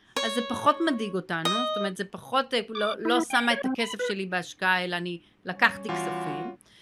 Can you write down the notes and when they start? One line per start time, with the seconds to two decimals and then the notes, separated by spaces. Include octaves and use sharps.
0.16 C#5
1.45 D#5
2.75 D6
3.05 E4
3.30 G5
3.50 C#5
3.64 C4
3.79 B5
3.99 B4
5.49 G3 C#4
5.89 E2 F4 F#4